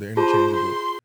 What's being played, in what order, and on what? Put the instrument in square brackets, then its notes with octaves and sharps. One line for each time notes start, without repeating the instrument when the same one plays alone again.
[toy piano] F4 G#4 A5 [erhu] C5
[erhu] C6